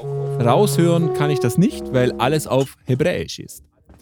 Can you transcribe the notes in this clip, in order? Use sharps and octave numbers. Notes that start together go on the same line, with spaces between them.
C#3
F#4
C#2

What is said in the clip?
Raushören kann ich das nicht, weil alles auf Hebräisch ist.